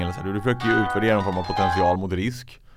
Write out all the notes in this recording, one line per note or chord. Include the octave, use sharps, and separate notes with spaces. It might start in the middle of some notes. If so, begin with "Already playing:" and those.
Already playing: C#4 G4 G5
B3 D#4 F#4 G4 F#5
B5
A#5
A5
G#5
A3 D4 F4 G#4 G5
G#4 G#5